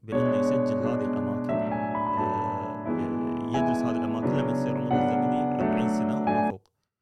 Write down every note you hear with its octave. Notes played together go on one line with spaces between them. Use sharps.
B2 G#3 D4 C#5
B2 G#3 D4
A2 F#3 A3 D4 E5
G#5
B5
B5
A2 F#3 A3 D4 A5
E3 G#3 B3 E4
E3 G#3 B3 E4 G#5
C#3 F#3 B3 D4
C#3 F#3 B3 D4 F#5
F#3 A3 D4
F#3 A3 D4 G#5